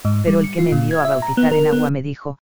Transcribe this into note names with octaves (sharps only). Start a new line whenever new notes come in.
G#2
G3
C#7
F4
A#2
G#6
E5
A#5
B3
A#4
B3